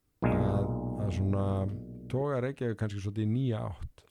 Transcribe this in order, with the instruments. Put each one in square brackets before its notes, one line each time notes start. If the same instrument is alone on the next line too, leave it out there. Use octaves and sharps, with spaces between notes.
[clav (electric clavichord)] B1 A#2 G#3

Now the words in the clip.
að, að svona toga Reykjavík kannski svolítið í nýja átt.